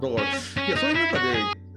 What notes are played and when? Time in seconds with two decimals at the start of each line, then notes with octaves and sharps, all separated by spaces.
0.18 C#4
0.57 C#4
0.76 D#4
0.95 E4
1.15 F#4
1.34 G#4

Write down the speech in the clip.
だからいやそういう中で